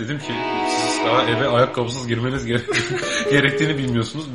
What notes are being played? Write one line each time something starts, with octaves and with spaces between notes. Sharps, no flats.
B3 D#4 E4 F#4 G#4
F4
D5
G#4